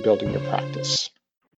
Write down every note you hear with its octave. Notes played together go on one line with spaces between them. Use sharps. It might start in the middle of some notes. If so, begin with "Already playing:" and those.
Already playing: C#5
C#3 F3 A#3 D4 C5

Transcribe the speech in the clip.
building your practice.